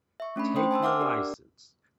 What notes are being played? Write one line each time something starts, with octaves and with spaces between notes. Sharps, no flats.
E5 C#6
A3 C#4 D4 B5
C5 G5 C6 D#6
G#5 A5 C6 E6
E5 F#5 D6 E6 F6
D4 G4 A#4 D5